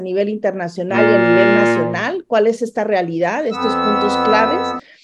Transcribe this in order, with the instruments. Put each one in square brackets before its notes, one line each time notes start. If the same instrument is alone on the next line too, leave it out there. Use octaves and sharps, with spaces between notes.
[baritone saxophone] A#2
[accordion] F2 B3 E6